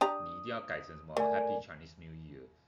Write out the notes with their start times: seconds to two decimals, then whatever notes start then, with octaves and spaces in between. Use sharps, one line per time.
0.01 D4 G4 A#5 D#6
1.17 A3 A#4 D5 G#5